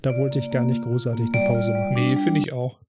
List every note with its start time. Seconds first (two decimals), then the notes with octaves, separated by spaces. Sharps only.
0.10 F4 D5
0.31 A#3
0.51 A#3
0.72 F4
0.93 F4
1.13 A#3
1.34 G3 D5
1.55 F4
1.75 G3
1.96 D4
2.16 G3